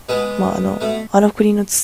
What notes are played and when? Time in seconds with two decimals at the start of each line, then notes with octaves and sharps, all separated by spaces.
0.09 B2 G#3 B3
0.81 B2 A3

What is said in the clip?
まああのあの国の